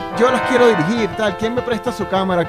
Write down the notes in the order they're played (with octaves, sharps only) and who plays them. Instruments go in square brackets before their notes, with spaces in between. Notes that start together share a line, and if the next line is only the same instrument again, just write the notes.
[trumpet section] A3 D#4 C5 D5 F#5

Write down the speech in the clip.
Yo las quiero dirigir, tal, ¿quién me presta su cámara?